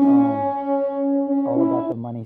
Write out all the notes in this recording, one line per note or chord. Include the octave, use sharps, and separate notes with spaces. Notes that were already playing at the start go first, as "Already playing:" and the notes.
Already playing: C#4
C#4
E4